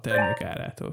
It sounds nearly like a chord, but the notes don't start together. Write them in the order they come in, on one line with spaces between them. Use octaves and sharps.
C5 D5 G#5 A#5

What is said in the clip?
termék árától